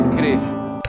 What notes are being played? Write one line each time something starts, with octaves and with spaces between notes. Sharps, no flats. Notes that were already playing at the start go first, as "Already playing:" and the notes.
Already playing: E1 E2 C3 F3 A3
A1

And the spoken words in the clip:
crê,